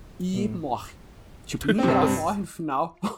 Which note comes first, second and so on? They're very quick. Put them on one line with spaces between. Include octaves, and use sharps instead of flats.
C4 C3 G2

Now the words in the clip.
e Hum. morre. Tipo, em geral Nossa. morre no final